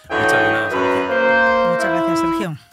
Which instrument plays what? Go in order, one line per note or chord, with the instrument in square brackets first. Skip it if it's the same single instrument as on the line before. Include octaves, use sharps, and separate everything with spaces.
[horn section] D3 E3 F#3 C#5 D#5 G5
F#2 B4
A#3 C5
E4